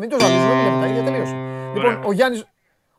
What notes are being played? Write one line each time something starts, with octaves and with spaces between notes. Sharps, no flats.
C3 D6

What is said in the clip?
Μην το ζαλίζουμε, μιλάμε τα ίδια, τελείωσε. Ωραία. Λοιπόν, ο Γιάννη.